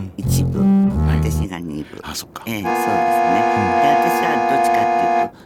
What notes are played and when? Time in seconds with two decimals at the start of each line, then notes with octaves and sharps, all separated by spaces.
0.24 F1
0.59 G3
0.92 D#2
2.64 A#3 B3 F4 G#5